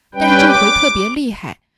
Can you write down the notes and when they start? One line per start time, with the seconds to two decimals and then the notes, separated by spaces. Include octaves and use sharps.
0.15 G3 C#4 B4 G5
0.47 D6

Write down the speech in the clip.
但是这回特别厉害，